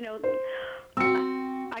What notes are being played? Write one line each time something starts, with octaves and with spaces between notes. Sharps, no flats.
C5
C4 F#4 E6 C#7